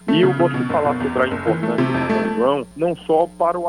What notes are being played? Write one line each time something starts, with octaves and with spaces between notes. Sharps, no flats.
A3
C#3
C#3
B2
F#1
B2
E2
F#1
F#1
E3
A3
C3
F2
A3
A3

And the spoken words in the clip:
E eu gosto de falar sobre a importância do São João, não só para o